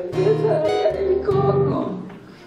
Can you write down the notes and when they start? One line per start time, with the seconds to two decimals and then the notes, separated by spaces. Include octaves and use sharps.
0.13 B2 D#3 A#3 B3 F4
0.65 G#4 A#4 B4 E5 F#5
0.90 D2 C4
1.31 F#2 A#2 C#3 E3 F3